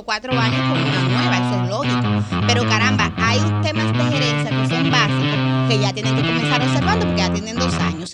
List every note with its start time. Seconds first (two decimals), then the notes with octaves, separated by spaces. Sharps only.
0.32 C3
0.42 B2
0.52 C3
0.74 E3
0.85 D3
0.97 C3
1.09 B2
1.84 B2
2.04 G#2
2.32 F2
2.42 G#2
2.61 A2
2.80 G#2
2.99 E2
3.18 F2
3.27 G#2
3.76 A2
3.94 B2
4.14 D3
4.51 C3
4.71 E3
4.84 E3
4.91 D3
5.09 C3
5.22 D3
5.35 C3
6.04 C3
6.18 D3
6.23 E3
6.43 D3
6.61 C3
6.81 F2
7.57 F2
7.72 E2
7.80 F2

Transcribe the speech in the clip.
o 4 años con una nueva, eso es lógico. Pero caramba, hay un, temas de gerencia que son básicos que ya tienen que comenzar observando porque ya tienen dos años.